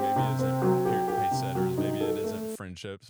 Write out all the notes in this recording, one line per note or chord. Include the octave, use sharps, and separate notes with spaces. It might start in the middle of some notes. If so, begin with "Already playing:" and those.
Already playing: C4 G4
C3
C4
F#3
G4
G4
C3
F#3
D#4
A4
A3